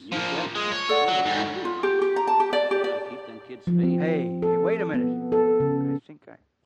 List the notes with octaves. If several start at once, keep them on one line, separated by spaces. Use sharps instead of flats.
F3 A#3 F4
G#3
C#5
A4 D5 F#5
F#3
G#2 G3
F4
G4
G4
A#5
A5
G4
D5
G4
D5
F3
C4
A4
B3
A4
C#3